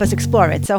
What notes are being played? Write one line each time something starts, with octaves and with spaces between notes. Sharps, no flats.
F#2 C#3 A#3